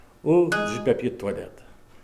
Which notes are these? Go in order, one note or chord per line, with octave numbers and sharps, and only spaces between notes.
E2 G#3 D#4 G#4 D#5 F#6